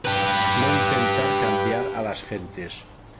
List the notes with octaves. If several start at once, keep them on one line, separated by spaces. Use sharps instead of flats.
G4 B4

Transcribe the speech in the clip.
no intentar cambiar a las gentes,